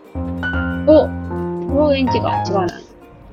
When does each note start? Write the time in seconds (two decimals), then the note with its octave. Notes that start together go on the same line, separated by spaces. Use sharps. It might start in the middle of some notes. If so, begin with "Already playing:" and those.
0.15 F2
0.43 F#6
0.53 F2 F6
0.91 F2
1.30 F3
1.69 F2
2.07 G#2 A#5
2.28 A#5
2.33 G#5
2.46 F3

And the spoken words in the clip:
を、登園時間、違うな。